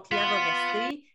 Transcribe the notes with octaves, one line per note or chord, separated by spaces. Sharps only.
B3 F4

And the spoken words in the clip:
client va rester.